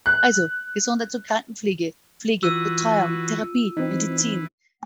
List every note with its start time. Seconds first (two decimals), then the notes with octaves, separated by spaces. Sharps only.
0.06 F#6
2.43 E3 F4 F#4 E6 D#7
3.77 E3 C4 D#4